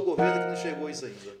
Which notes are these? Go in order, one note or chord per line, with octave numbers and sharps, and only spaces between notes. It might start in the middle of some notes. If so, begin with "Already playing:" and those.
F3 A#4 D#5 F#5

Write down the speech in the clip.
o governo que não chegou a isso ainda.